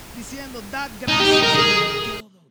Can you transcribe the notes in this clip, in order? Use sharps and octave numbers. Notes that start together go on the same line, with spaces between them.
D#4
G4
D#4
A#4
G#4